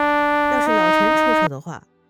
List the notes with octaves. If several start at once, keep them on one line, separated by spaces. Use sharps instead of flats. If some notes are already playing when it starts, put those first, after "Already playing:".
Already playing: D4
D#4